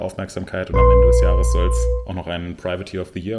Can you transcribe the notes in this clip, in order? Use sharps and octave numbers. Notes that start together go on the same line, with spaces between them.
A#1 B4 C6